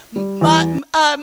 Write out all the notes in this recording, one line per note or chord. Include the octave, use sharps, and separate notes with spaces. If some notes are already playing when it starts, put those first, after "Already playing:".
G3
E2